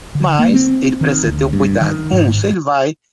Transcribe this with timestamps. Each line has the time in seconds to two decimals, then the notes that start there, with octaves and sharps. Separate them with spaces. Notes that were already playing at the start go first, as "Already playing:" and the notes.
0.15 D3
0.39 A#3
0.54 C4
1.01 D#3
1.26 D2
1.53 G2
1.81 D#3
2.13 G#2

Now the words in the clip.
mas ele precisa ter um cuidado. Um, se ele vai,